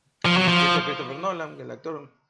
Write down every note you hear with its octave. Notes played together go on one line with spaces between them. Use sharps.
F3
F#3
F3